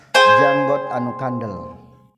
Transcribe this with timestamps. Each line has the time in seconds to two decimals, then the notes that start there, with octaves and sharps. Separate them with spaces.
0.14 G#4 C5 G5 G#5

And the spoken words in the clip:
janggot anu kandel.